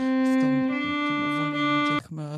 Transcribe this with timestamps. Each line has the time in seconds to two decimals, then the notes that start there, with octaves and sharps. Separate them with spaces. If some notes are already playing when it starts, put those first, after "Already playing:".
Already playing: C4
0.71 D4
1.55 D4